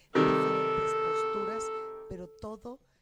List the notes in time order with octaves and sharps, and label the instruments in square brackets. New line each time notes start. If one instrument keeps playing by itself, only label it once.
[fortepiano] C3 D#3 G3 [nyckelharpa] A4